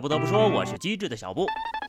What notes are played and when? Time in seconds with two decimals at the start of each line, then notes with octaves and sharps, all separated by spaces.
0.11 B2 E4 G4
0.34 G4
0.38 G3 D4 F#4